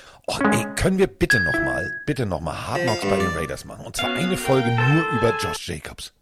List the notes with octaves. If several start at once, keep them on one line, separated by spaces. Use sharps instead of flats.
G#3 C#4
G#6
E4
F3
F5
G2
D5
B3 C#4 F#4 F5
A#4 G5
A4 C5
G#4 G#5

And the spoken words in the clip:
Oh, ey, können wir bitte nochmal, bitte nochmal Hard Knocks bei den Raiders machen? Und zwar eine Folge nur über Josh Jacobs.